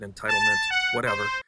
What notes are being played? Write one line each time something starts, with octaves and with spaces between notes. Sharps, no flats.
A5
F#5
C5